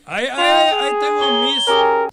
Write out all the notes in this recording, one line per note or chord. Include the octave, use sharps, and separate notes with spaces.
F4 G5 C6 F7
G#4
C#5 A#5 G7
C#4 G4 G#4 A#4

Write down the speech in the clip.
Ahí, ahí- ahí- ahí tengo mis, mis